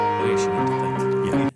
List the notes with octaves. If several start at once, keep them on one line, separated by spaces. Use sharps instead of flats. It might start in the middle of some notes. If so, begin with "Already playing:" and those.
Already playing: G#2 A#4
G3
C3
G3
C#3